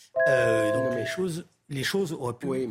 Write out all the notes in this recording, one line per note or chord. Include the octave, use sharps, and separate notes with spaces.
C5 E5 G#6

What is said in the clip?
Euh, donc les choses, les choses auraient pu,